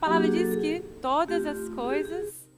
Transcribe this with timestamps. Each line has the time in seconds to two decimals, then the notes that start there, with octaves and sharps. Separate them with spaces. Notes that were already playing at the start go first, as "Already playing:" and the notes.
0.06 F#3 A#3 D4 F#4 G4
0.17 G4
0.21 G#4
0.36 A4
0.51 G#4
1.28 A3 C4 F4 G4
1.84 G#4
1.90 G4
2.05 G#4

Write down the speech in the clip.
palavra diz que todas as coisas